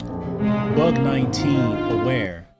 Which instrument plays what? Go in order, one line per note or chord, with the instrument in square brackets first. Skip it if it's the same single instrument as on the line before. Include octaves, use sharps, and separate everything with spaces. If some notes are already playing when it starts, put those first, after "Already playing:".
Already playing: [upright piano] A#1
F2
F1
[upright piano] C3 [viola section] G#3
[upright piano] C2
[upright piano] G2 [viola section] A#3
[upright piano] G#1
G#2
G#1
[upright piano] D#3 [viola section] F4
[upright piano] D#4
[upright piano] D3 [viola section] F4
[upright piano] F2
D3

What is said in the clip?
bug 19 aware